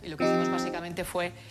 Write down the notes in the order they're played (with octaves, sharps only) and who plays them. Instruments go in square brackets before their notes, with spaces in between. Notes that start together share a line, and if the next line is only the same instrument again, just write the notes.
[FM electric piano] F3 D#4 G4 [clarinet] C4